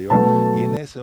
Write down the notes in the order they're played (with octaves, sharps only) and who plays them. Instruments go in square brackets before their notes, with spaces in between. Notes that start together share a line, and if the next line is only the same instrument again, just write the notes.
[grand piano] B2 F#3 A3 A5